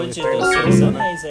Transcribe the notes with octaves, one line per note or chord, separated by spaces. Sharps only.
A#4 C5
C#4 F#4 F6
D6 F6 G6 G#6 A#6 C#7
C2 G2 C3 E3 F3 A3
A5